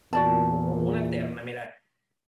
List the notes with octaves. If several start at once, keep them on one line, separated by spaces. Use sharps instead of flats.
E2 A#2 F#4 D5 A5